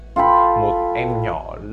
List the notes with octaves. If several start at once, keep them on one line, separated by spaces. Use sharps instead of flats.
F4 A4 G5 B5